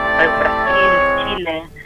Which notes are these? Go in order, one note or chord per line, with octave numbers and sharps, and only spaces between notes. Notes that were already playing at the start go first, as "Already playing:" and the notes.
Already playing: A3 C4 E4 G4 D5
G#3 C4 E4 C#5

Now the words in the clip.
algo Brasil, Chile